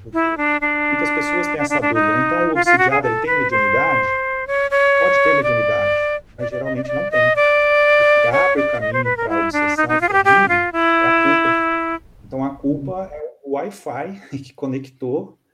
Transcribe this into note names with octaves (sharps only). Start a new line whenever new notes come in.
E4
D4
D4
D4
D4
D4
D#4
F4
F4
F#4
G#4
A4
B4
C5
C#5
C#5
D5
D5
D5
D#5
D5
D#5
D5
D#5
D5
C#5
D5
D#5
C5
B4
A#4
E4
D4
D#4
D#4
F4
G#4
G4
G4
F4
E4